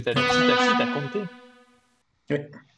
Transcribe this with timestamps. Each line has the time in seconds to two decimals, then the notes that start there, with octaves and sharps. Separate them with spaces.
0.16 B3